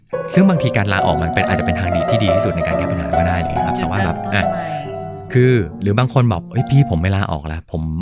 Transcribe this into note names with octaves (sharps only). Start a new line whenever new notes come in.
E3 B4 C#5
C5 D5
E2 C5 D5
B2 F#3 E5 F#5
F#5
A#2 D#5 F5
F3 F5
E5
D#5
D5 E5
E2 D5 E5
D#5
C#3 F3 D5 E5
E2 E5 F#5
B2 F#3 F#5 G#5
G#2 F5 G5
E3 E5 F#5
G2
D3 F#3
A#2
F3
A#2 F5 G5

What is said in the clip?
ซึ่งบางทีการลาออกมันเป็นอาจจะเป็นทางดีที่ดีที่สุดในการแก้ปัญหาก็ได้อะไรเงี้ยครับจุดแต่ว่าแบบเริ่มต้นอะใหม่อืมคือหรือบางคนบอกเอ้ยพี่ผมไม่ลาออกแล้ว ผม